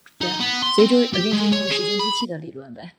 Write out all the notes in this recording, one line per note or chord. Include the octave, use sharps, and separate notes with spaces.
D#4
B3
C6
C4
G4
G#3
C#5
G#4
B5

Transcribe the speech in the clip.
对啊。所以就是 again 就是那个时间机器的理论呗。